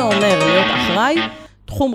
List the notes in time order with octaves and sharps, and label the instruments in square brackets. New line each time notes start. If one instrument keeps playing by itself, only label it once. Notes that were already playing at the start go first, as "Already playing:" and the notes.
Already playing: [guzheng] C#4 C#5
[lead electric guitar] A2 [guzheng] E5
[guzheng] D#5
C#5
D#4 D#5
[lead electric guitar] A2
B2
A2
B2
A2
A2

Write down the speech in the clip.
אומר להיות אחראי, תחום